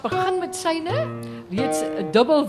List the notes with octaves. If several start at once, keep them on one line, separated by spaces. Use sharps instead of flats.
F#4
A#2
D#3